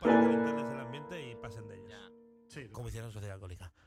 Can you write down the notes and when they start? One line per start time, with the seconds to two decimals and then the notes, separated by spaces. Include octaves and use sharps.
0.05 A#3 E4 A4 B4 D5 G#5